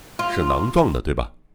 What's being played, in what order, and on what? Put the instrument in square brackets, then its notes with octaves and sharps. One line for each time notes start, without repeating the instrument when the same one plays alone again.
[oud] F4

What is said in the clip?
是囊状的，对吧？